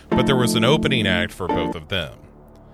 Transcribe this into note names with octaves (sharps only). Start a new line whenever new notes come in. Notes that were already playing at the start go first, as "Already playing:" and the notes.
F3 A3 D#4 A4
F3 A#3 D4 A4